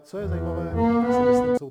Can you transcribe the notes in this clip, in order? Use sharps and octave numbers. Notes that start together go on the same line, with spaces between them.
E2
A#3
B3